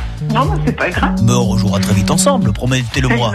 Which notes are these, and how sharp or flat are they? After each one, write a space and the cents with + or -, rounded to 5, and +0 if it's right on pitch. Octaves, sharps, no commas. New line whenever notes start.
D3 +45
F#3 +25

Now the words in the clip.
Non, mais c'est pas grave. Mais on rejouera très vite ensemble, promettez-le moi.